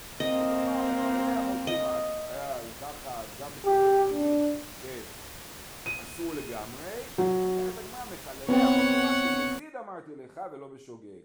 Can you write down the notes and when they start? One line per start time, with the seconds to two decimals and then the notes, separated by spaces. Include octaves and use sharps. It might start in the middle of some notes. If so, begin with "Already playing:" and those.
0.20 A#3 C4 D#5
1.67 D#5
3.65 G4
4.13 D4
5.86 D#7
7.18 F#3
8.49 B3 C4 C#5 F#5